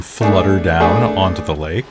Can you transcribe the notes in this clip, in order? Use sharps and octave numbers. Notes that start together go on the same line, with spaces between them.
A3 D4 G#4
A3 D4 G#4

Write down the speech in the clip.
flutter down onto the lake